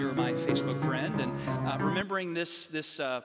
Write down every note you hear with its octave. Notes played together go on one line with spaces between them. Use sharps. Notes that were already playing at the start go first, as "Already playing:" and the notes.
Already playing: C#3
E3
C#3
D#3
C#2
C3
G3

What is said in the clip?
you're my Facebook friend. And uh, remembering this, this